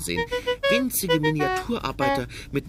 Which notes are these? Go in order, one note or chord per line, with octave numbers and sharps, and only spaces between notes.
A#4
B4
B4
C#5
B4
A#4
F#4
C#4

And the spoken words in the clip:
sehen. Winzige Miniaturarbeiter mit